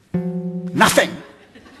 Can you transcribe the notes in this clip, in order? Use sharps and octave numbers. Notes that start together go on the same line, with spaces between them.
F3 F#3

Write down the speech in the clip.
Nothing.